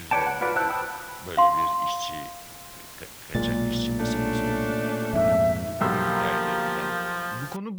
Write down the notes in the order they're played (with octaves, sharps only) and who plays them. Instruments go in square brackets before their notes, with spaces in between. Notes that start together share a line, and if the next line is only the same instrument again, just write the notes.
[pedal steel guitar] B4 C#5 D5 G5 A5
F#5
F4 F#4 B4 D5
E4 C5 A5 E6 F#6
G5 A5 B5 D#6 E6
[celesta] F5 C6
[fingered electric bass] B1 G#3 [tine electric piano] A#2 A6
[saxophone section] A3 C#4 D4
[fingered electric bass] F2 G#2 [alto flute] E5
[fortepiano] B1 E6 [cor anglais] F3 [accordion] A#3 G4